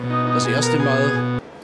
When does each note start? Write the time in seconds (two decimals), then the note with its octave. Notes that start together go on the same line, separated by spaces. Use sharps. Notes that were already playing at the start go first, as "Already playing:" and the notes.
Already playing: B2
0.10 D#4
0.27 D#4
0.45 G#4
0.62 A#4
0.79 G#4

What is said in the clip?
Das erste Mal